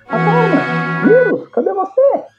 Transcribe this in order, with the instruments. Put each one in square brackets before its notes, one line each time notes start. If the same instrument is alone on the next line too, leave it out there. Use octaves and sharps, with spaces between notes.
[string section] E3 B3 F#4 [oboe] C#4
[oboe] B4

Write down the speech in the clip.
As armas! Miros, cadê você?